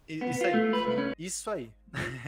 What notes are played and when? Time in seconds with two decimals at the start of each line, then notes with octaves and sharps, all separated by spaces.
0.21 B3
0.41 F4
0.54 A3
0.73 B4
0.87 C2
0.98 C#4